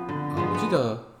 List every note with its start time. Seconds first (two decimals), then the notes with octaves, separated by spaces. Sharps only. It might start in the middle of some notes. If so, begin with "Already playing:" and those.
Already playing: F3 B3 C4
0.09 D3
0.37 F3 G#3 B3
0.55 B3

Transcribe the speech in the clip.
呃，我记得